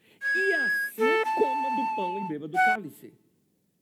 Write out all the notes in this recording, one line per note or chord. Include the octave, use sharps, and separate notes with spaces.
G#6
A4
A5
F#5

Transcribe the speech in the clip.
e assim coma do pão e beba do cálice.